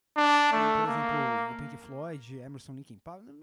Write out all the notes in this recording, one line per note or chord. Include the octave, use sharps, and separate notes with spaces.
D4
A3
A#3